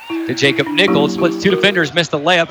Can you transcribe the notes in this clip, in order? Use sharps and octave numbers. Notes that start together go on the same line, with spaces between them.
E4
E4
D4
F#3 A#3 C#4 E4 G4
E4 G4
F#4 A#4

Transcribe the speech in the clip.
to Jacob Nichols. Splits two defenders, missed the layup.